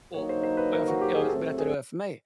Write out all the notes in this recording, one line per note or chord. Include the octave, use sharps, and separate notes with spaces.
D3 F#3 A#3 D#4 C#5
C5
C5
B4
A#4
F#4
G4
G#4
A2 F#3 A3 C4 A4
G#4